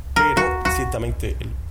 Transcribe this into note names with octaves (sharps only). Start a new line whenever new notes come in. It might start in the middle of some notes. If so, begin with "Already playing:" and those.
A#4
F#4
F#4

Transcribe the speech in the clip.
pero ciertamente el